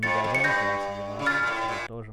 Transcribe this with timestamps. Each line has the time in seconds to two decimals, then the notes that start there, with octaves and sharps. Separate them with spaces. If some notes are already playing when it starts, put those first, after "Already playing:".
0.03 F2 A6 C#7
0.24 F2
0.35 F2 C#7
0.44 G2 G6 A#6
1.19 C#3
1.26 A#2 F6 A6
1.43 A#2
1.47 A2
1.68 A#2